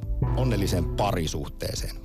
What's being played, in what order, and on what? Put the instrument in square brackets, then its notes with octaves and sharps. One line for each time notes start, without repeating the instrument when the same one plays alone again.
[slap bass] B2